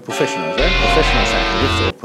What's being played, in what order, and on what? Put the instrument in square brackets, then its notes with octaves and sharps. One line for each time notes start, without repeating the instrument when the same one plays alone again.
[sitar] A3 C#4 G4
[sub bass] E1 [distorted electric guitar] F4 F#4
[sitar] F#2 C3 A#3
[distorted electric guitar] B3 C4
A2
[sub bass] F2 [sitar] F#4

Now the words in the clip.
professionals. Hè? Professionals zijn gericht op